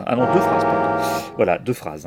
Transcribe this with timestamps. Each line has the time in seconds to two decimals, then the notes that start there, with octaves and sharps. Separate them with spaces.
0.18 G#2 E3 F#3 A#3 G4 A#4